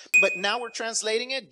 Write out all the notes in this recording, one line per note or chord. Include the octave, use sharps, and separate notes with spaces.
D#7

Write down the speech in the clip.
but now we're translating it.